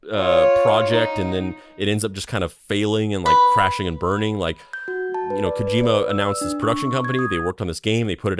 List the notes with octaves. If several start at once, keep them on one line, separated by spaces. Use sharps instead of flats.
F4 C#5
D#4
B4
G6
F#4
A5
B4
D5
B4
D5
E6
D4
C#6
G#6
D#6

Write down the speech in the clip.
uh project and then it ends up just kind of failing and like crashing and burning. Like you know Kojima announced this production company they worked on this game they put it